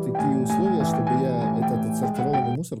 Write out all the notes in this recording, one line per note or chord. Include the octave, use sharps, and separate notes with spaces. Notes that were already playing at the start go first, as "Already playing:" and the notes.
Already playing: E3 G3
G5
A2 G#5
A2 G#5
G#5
E3 G#5
G5
G3 G#5
A2 G#5
G5
A2
G#3 G5
F#5
B2 G5